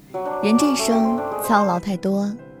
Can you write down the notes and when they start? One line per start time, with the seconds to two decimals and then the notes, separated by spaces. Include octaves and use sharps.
0.14 F#3
0.25 D4
0.43 D6
0.59 C#4
0.79 A3
0.92 G5
1.04 C5
1.18 D4
1.31 G#3
1.44 C5
1.57 C5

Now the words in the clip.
人这一生操劳太多，